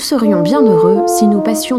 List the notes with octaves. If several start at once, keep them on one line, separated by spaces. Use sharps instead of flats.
D4
A4
F4
D#4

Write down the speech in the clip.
serions bien heureux si nous passions